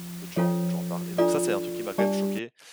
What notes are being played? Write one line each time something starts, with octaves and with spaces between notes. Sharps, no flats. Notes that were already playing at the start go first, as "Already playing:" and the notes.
Already playing: F3
F3 C#4 F4 A4 C#5
D4 F4 A4 D5
G3 D4 G4 D5 A5